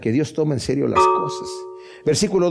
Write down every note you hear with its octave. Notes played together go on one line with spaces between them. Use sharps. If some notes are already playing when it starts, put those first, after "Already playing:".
F#4 A4 C#5 A#5 D6 D#6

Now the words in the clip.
que Dios toma en serio las cosas. Versículo